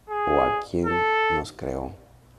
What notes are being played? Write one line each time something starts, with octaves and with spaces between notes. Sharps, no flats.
G#4
A4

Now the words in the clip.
o a quien nos creó.